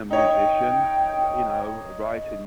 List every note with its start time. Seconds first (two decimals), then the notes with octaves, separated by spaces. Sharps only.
0.11 D#4 C#5 G5